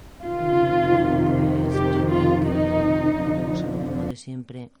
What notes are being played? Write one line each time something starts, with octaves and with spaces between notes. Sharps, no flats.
F2 C3 D#3 F4
G4
F4
D#4
F2 D3 F3